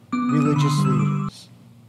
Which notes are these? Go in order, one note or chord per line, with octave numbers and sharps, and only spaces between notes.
B3 D6
D#6
D#6
D3 E6
B5
C6
G3
E6
D#6
D6